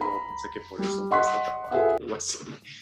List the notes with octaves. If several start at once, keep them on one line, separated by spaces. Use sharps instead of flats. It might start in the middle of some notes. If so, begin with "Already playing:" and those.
A#5 B5
G3
D#5 F#5 C6 F#6 B6
F4 G#4 A4 B4 E5 F#5